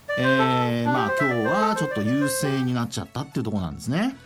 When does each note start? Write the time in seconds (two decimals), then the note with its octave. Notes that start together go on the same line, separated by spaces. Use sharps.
0.09 D5
0.24 C5
0.39 A4
0.85 D4
0.96 G4
1.08 C5
1.19 E5
1.30 D5
1.45 C5
1.61 A4
1.75 C5
1.91 D5
2.06 D5
2.21 C5
2.44 G4